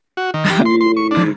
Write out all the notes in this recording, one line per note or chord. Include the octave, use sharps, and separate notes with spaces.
F#4
D#3
G4
C6
C6
C#6
D4